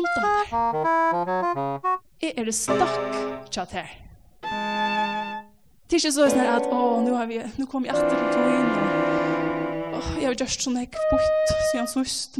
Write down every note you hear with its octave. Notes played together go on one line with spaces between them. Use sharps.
F5
G#4
A#3
D#3
E4
F3
F#3
F4
C#3
F#4
C3 G#3 D5
G#3 A5
A3 B3 C#4 D4 F4
E3 C4 D4 F4 D5
D#5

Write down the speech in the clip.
undan der. Jeg er stakk tjatt her. Det er ikke så sånn at, å, nå, har vi, nå kom jeg etter til togin, og oh, jeg har gjørst sånn jeg bort, så jeg sust,